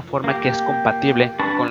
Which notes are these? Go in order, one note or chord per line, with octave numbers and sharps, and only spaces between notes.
A#3 G4
D4 B4 A5 B5 C#6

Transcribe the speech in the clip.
forma que es compatible con